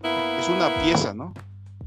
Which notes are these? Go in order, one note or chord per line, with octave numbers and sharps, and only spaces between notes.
A#3 B3 E4